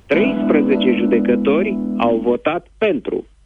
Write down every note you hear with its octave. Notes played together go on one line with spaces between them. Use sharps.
G#3 B3 D4 E4 B4 E5
D4